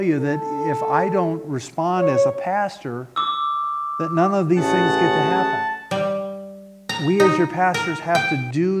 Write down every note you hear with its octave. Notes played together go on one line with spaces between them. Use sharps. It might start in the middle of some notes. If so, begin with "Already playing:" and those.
A4
C#5
D6 E6
A1 A3 C#4 G#4 F#5 A5
G3
A#5
D#4
A#4
G5